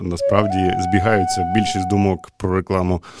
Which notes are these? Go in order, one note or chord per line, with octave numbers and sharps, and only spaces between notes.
C#5
D5
E5
F#5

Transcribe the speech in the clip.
насправді збігаються більшість думок про рекламу